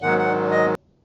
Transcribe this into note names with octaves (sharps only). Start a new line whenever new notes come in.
G#2 D#3 F#3 F#5
F#5
D#5